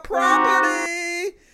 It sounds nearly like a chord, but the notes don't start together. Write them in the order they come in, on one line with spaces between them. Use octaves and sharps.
C4 G4 F#4 D#4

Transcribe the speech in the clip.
property.